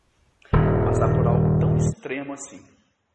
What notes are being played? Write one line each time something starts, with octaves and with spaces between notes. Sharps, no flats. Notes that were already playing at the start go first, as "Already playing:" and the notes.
D#1 G2 D#3